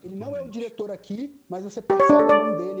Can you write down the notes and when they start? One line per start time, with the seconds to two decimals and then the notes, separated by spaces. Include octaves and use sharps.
1.90 G4
2.00 C#5
2.10 D4
2.19 A4
2.29 D5